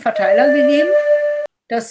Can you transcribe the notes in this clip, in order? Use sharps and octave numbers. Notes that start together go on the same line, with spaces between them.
D#5
D5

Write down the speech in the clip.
Verteiler gegeben. Das